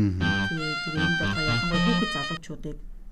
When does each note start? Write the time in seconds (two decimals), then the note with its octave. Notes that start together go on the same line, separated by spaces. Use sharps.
0.21 G2 G5
0.59 F5
0.97 F2 G5
1.23 G2
1.35 F5
1.48 A#2
1.73 F3 D#5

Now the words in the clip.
Тий, тэгээ энд бол ялангуяа хүүхэд залуучуудыг